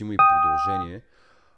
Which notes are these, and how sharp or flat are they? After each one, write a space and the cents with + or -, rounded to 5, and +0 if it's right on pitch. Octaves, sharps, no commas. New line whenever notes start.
G5 +0 D#6 +0